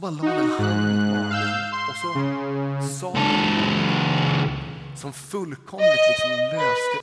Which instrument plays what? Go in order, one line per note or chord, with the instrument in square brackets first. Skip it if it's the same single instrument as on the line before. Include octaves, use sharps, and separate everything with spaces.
[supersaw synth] D#4 F#4
G#2 F#6
F5 E6 G6
C6
C#3
[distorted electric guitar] C#2 A4
[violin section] D#5
B4